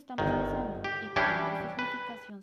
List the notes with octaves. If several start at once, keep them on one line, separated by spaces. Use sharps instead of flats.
G1 D#3
G4
E3 G3 C#4 D4 E4 G4
B4